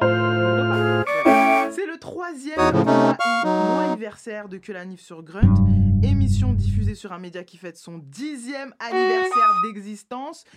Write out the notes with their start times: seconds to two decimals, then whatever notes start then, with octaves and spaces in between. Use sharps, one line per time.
0.01 A2 F4 C5 F6
0.75 G#4
1.07 D5 C#6 D6
1.25 A3 C#4 E4 G5
2.58 E2 D#4 F#4 C#5 D#6
2.72 A2 C#3 F3
2.86 C3 A3 C#4 D#4
3.20 F5 C#6 F6
3.44 F#3 D#4
5.42 F1 G2 F#3
8.92 F#4
9.33 D#6